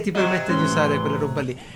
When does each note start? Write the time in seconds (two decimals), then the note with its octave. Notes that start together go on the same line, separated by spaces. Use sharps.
0.15 C3 F#3 F#4 D#5
0.49 G#2 E3 C#4 C6
0.72 A2